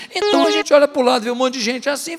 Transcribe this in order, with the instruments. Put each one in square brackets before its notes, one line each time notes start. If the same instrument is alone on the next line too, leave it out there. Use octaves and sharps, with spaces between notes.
[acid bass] G#4
C#4
G#4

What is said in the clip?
Então a gente olha para o lado e vê um monte de gente assim e